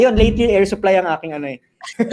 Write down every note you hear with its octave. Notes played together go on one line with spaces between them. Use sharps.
G#3 A3